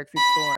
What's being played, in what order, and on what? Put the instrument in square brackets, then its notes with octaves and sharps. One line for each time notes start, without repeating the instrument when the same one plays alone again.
[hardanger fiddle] B5